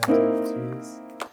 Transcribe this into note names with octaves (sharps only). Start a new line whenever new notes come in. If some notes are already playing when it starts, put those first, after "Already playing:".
A#3 C4 D#4 E4 A#4